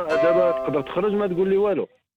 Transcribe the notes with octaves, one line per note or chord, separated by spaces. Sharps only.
C4 G4 C5 E5